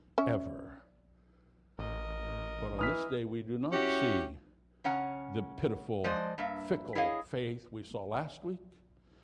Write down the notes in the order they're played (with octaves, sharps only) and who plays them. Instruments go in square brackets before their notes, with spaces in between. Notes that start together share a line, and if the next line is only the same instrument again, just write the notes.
[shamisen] C#4 E5
[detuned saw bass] A1 [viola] A#4 D#5
[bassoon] E3 [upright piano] D#6 F6 B6
[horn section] C#4 E4 F#4 G4
[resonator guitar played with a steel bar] C#3 C#4 F#5 A#5
F3 G#3 C5 D5 D#5
G2 A#3 E5
E4 G#4 C#5 D#5 F5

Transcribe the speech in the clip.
ever. But on this day, we do not see the pitiful, fickle faith we saw last week.